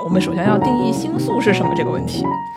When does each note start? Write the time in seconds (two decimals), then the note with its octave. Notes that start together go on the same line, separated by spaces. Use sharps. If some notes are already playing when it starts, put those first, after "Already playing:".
Already playing: B5
0.11 F#2 D#3 F#3
0.28 E2
0.45 C3 D#3 F#3
0.61 D2 A#5
0.79 C#3 F#3
0.96 C2
1.12 C3 D#3
1.29 C2 A#5
1.47 B2 F#3
1.63 C#2 A#5
1.80 B2 F#3
1.97 E1
2.14 E2 C#3 F#3
2.24 B5
2.31 A#5